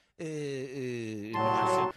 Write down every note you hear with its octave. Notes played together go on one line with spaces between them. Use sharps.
C2 A2 F#3 A5 C6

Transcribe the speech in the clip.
Eh, eh, não, acho,